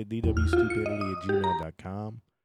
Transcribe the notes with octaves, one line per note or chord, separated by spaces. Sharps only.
E2
F6
F4
C#7
D#5
D#6
G4
A#5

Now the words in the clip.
at dwstupidity at gmail.com.